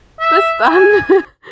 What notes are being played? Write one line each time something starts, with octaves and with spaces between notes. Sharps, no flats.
E5
G#5